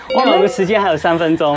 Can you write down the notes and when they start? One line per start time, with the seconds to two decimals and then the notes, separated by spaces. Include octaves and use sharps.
0.10 C5
0.18 F#5
0.27 B4